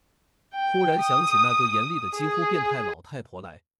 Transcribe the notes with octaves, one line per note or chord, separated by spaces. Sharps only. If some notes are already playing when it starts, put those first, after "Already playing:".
G5
D#6
G#4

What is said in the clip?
忽然想起那个严厉的几乎变态老太婆来，